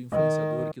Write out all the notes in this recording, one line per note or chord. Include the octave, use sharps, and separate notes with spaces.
D#3 D#5